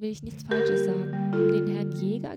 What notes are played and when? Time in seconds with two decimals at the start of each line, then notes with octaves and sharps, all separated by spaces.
0.10 D3
0.31 A3
0.51 D3 G4 A#4
0.72 G3 A#3
0.92 D3
1.13 G3 A#3
1.33 D3 F4 A4
1.54 G3 A#3
1.74 D3
1.94 G3 A#3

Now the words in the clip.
will ich nichts Falsches sagen, um den Herrn Jäger